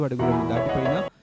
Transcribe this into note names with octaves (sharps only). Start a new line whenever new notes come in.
E2 B2 A#3 E4 F#5 A#5
G#5 B5
C#5 E5
D#5 F#5
C#5 E5